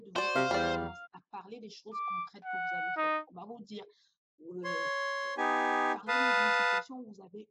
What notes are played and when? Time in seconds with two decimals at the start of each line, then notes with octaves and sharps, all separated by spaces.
0.16 F#4 C5 D5
0.36 C3 F5
0.51 E2 G3 D5
1.94 D6
2.45 F#5
2.97 D#4
4.64 C#5 C6
5.38 B3 D#4 G4 G#5
6.08 B4 F5 A5 D#6